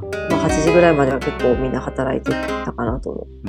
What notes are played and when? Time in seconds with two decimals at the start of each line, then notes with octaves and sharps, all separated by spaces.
0.13 G#3
0.30 C#4 E4
0.49 D#4 F#4
0.67 E4 G#4
1.21 F#3 A3
1.39 G#3 C4
2.26 C#4
2.31 C4 D#4
2.43 A3
2.48 G#3 C4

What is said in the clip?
まあ、うん。8時ぐらいまでは結構みんな働いて たかなと思う。